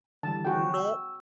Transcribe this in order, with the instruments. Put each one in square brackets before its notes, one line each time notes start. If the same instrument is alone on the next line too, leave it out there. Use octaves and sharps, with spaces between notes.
[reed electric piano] D3 E3 G3 [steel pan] A5
[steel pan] F#4 G#4 G5
[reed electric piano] E6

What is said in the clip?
no